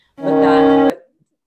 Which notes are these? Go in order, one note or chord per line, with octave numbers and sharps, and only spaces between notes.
D#3 C#4